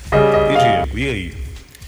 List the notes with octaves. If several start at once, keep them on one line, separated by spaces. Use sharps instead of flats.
C#3 G3 D#5
D#5
F5